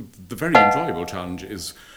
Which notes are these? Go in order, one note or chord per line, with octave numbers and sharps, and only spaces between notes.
B4 D#5 F5 F#5 A5